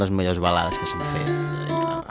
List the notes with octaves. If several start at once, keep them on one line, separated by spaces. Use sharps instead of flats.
B5
G4
D3
F4
E4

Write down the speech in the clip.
les millors balades que s'han fet, eh, en